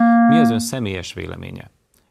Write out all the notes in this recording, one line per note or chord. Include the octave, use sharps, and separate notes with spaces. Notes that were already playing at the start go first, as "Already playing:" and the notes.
Already playing: A#3